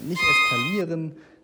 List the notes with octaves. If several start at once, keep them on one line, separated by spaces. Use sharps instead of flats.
C6 D#6